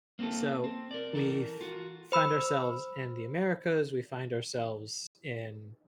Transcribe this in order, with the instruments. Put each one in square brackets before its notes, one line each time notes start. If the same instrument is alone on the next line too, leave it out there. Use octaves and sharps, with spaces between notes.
[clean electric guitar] A#3 C4 D#4 F4 A4
C4
A#4 D5
E3 A4 A#4
F4 F#4
[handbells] C5 B5 E6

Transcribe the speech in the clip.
So we've find ourselves in the Americas, we find ourselves in